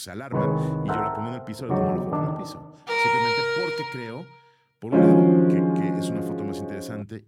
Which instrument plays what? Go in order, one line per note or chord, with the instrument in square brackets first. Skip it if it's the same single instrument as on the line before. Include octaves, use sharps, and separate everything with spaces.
[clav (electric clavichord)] C2 D#3 G#3 B4 C#5
A4 A#4 C5 E5 F#5 G5
E2 D3 F#3 G#3 G4
D#3 D4
[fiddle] A#4
[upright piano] D#3 F3 F#3 G#3 C#4 D4